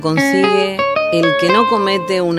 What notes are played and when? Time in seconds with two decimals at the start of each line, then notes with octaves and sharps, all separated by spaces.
0.17 C#4
0.44 G#4
0.79 C#5
0.96 D#5
1.23 C#5
1.49 C5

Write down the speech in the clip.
consigue, el que no comete un